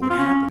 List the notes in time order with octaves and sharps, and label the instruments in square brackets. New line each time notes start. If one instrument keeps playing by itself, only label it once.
[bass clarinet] C4
F4
C#4